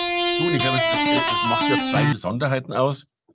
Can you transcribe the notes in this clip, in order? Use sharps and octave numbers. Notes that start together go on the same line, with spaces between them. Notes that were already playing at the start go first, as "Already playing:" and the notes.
Already playing: F4
F4
E4
D4
D4
E4
F4
E4
D4
C4
D3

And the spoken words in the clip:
Und ich glaube, es, es, es macht ja zwei Besonderheiten aus.